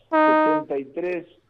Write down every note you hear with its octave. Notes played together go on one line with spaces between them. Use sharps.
D#4